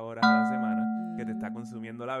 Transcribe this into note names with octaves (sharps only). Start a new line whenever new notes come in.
A3 F#5 F6